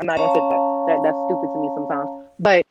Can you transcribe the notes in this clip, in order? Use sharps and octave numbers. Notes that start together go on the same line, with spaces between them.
C#4 C#5 F5 A5 A#5